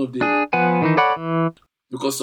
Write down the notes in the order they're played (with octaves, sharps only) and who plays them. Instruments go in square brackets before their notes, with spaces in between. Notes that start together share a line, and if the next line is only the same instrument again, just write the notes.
[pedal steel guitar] D4 G#4
F3 B3 B4 F#5 G#5
D#3 E3 D#4
A4 C#5 D5 F#5 B5
E3